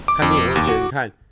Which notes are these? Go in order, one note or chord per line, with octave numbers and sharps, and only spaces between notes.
D6
F2
D#2
F#4